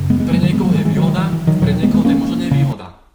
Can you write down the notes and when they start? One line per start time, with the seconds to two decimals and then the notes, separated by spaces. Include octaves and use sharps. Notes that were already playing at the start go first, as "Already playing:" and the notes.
Already playing: F#2 C#3
0.10 G#3 B3
0.20 G#3 B3
0.31 F#3 A#3
0.43 D#3 F#3
0.53 G#3 B3
0.65 F#3 A#3
0.74 G#2 E3 G#3
0.85 E3 G#3
0.97 D#3 F#3
1.08 D#3
1.18 E3
1.33 E3
1.47 D#3 F#3
1.62 E2 B2 D#3 F#3
1.83 G#3 B3
1.94 G#3 B3
2.05 A#3 C#4
2.51 C#3